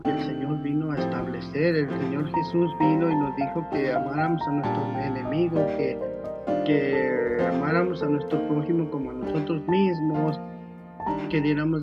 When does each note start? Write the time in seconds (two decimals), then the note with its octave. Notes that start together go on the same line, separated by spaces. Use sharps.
0.05 C3 D#3 A3 D4 G5
0.97 A2 F3 C4 G4
1.88 A2 F3 C4 G4
2.34 A#5
2.80 G3 C4 F4 A#5
3.11 A5
3.41 F5
3.72 D3 A3 D#4 G4 G5
3.96 F5
4.18 G5
4.41 A#5
4.63 A#2 G3 D4 A5
4.94 G5
5.25 D#5
5.55 G3 A#3 D#4 G4 D5
5.78 A#4
6.01 C5
6.24 D#5
6.47 D#3 G3 D4 F4 D5
6.70 A#4
6.93 A4
7.16 A#4
7.39 F3 A3 C4 F4 C5
7.69 A#4
8.01 A4
8.31 D#3 A#3 D#4
9.22 G3 D4 G4
9.68 A5
10.14 F3 A#3 F4
11.00 A5
11.06 D#3 G3 D4 A#5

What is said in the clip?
que el Señor vino a establecer. El Señor Jesús vino y nos dijo que amáramos a nuestro enemigo, que, que amáramos a nuestro prójimo como a nosotros mismos, que diéramos